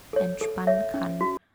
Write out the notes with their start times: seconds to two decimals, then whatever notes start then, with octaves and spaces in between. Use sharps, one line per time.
0.13 A4 C#5
0.41 A4
0.67 C#5 E5
0.94 C#4
1.21 F#4